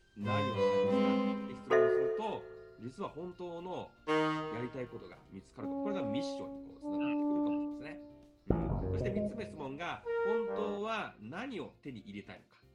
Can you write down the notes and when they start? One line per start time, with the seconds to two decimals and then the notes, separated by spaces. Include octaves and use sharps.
0.22 G#2 C5
0.54 G2 B4
0.87 G#3 C4
1.70 F#4 A4 C5 D#5 E5
4.07 D#3
5.62 C#4
6.84 D4
8.50 A1
8.69 F#1
8.81 F#2
9.00 B2
9.16 G#3
10.05 A#4
10.46 G2